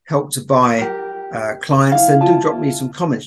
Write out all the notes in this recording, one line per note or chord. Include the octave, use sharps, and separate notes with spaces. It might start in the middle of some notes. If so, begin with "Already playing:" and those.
G4 A#4
E4 F5
E4 F4 A5